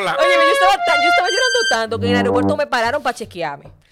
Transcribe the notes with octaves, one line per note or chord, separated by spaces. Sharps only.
C#5
F5
G6
G2